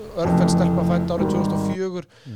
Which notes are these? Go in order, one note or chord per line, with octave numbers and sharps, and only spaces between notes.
F1 F2 C#3 E3 A3
G#1 G#2 D#3 G3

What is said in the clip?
Örfenn stelpa fætt árið 2004